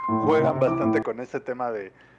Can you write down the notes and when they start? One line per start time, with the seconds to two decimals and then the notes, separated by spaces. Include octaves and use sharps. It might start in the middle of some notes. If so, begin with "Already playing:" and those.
Already playing: C6
0.08 A2
0.23 D#3
0.37 C3
0.52 C3
0.67 E3 D6
0.82 A2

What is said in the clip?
juegan bastante con este tema de